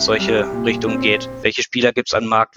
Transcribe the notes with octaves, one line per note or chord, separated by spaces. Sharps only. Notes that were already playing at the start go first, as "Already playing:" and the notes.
Already playing: C2
G3
A#2
C4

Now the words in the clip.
solche Richtungen geht. Welche Spieler gibt es am Markt?